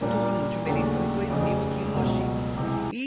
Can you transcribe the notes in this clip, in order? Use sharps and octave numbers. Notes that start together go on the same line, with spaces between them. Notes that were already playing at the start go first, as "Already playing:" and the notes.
A#2 G3 A#3 D4
D#2 C#3 F#3 A3 D4
F1 F2 C#3
C#2 B2 F#3
C3 E3 G#3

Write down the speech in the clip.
turno de uma eleição em 2000 aqui em Mogi e